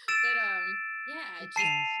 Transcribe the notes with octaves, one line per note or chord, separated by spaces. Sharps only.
E6 A6 D7 E7
A5 C7 D#7 F7